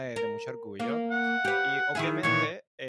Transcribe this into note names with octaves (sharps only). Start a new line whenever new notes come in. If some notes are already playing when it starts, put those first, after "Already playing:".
A#4
A#3
F#5
G4 B4
D#3 E4 G#4
A#2 D#3 E3 C#5